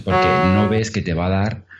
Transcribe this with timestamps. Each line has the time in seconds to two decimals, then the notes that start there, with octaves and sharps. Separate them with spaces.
0.11 F#3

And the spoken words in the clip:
porque no ves que te va a dar